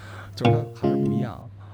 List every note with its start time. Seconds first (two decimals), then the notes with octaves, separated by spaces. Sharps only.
0.45 A#2
0.84 C#3 G#3 F4